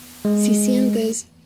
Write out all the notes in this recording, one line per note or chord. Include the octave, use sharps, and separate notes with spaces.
G#3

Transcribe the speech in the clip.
si sientes